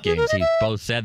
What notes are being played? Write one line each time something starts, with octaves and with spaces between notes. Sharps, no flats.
G#4
A#4
D#5
E5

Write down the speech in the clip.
games. He both said